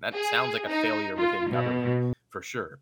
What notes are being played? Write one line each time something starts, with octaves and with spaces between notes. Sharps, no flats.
G#4
D#4
F4
B2